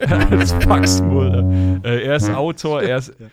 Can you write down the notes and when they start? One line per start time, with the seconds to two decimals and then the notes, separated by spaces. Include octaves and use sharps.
0.11 G2
0.29 F#2
0.45 F2
0.63 F#2
2.19 G#2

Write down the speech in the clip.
als Fax Mulder. Äh, er ist Autor, er, ist,